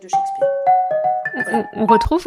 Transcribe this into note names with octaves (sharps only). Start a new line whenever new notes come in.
G5
C#5
F#5
D#5
F#5
A6
A6
G#5
A#5